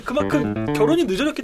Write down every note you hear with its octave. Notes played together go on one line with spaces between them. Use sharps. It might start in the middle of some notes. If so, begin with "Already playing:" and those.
G2
D3
G#2
A2
D3